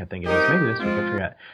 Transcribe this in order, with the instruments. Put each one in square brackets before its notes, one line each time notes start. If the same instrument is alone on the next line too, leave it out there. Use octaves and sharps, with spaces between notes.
[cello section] G3 C4 D#4 A#4 D#5 [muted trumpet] G4
[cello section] F3 G#3 C4 [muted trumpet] F4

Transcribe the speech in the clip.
I think it is, maybe this week. I forget.